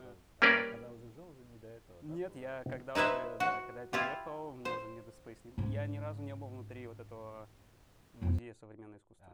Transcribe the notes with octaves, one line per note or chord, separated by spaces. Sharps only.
G3 A#3 C#4 A#4 B4 D5
D#4 E4 B4 C5 E5
F#4
E4 F4 G4
C5
G#2 C#4
B1 F2